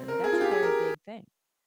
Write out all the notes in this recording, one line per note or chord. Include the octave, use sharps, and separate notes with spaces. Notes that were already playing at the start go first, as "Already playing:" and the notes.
Already playing: C4
A#4
G#4
F4
G4
G#4
A#4